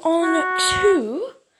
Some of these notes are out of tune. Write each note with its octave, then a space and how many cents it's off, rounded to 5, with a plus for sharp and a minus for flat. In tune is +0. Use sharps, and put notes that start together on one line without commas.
F#4 +0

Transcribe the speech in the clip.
on to